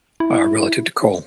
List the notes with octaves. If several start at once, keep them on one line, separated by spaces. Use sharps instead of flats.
E4